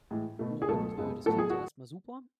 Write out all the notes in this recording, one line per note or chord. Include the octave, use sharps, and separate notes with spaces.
A2 E3 G#3
B2 A3
G#4
C#2 B2 F#3 A3 A4
F#2 C#3 G#3 B3
A2 F#3 B3 A4
G#4
F#4